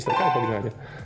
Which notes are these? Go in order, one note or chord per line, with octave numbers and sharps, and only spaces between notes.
B4 F#5 G5 A5 C6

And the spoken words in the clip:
строка и погнали.